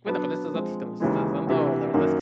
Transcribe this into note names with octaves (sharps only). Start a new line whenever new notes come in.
F#3 B3 D4
F3 G#3 C4
D#2 C#3 E3 G#3
D2 C3 E3
F#2 D#3 F#3 A#3